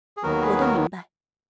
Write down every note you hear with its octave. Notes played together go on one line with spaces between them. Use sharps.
G#4
D#2 D#3 F#3 B3 F#4 A#4
G#4 B4
F#4 A#4